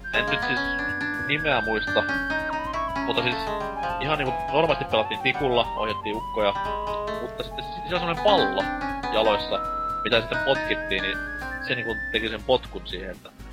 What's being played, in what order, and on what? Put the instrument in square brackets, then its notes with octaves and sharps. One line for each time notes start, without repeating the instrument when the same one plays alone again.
[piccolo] G6
[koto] G#3 [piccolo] G#6
[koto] A#3
B3
C#4
D4
D4
[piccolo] G#6
G6
[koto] D4
C#4
D#4
[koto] D#4 [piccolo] A#5
[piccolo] B5
C6
[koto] E4 [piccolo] C#6
[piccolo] B5
[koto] C#4
[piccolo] A#5
[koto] A#3 [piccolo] A5
[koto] A3
G#3
G3
[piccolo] G#5
[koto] F3
[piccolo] A5
[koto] F3 [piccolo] G#5
[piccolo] G5
[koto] E3 [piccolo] G#5
[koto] E3
F3
[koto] F#3 [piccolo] G#5
[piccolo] A5
G5
[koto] G3 [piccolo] F#5
[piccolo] E5
A#5
C6
A5
A#5
B5
[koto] G3
G#3
G#3
A3
[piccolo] G#5
[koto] B3 [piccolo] G5
[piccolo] G#5
G5
[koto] B3 [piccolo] G#5
[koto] C#4 [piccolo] G5
[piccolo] G#5
[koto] C4 [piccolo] G5
[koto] D4
[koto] C#4 [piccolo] G#5
[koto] B3 [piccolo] G#5
[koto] D#4 [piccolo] A#5
[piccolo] E6
[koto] E4
[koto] D#4 [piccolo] F#6
[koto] D#4 [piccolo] A6
[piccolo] G#6
G6
G#6
[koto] D4 [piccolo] G#6
[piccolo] G6
G#6
[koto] C4
[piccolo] A6
G#6
A6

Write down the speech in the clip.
En nyt siis nimeä muista, mutta siis ihan niinku normaalisti pelattiin tikulla, ohjattiin ukkoja, mutta sitten siellä on semmonen pallo jaloissa, mitä sitten potkittiin, niin se niinku teki sen potkun siihen, että